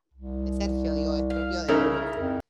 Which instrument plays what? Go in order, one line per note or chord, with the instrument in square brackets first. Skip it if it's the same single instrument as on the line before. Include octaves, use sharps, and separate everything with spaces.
[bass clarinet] C2
[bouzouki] F5
[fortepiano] C#3 D#4 A#4 [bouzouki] E4
[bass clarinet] F2